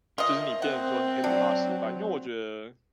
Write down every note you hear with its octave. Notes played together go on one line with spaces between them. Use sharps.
F4 A#4 D#5 E5
C4 F#5
F#3 D4 F#4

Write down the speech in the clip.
就是你变成说你可以不怕失败，因为我觉得